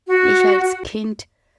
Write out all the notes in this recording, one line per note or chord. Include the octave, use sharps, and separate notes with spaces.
F#4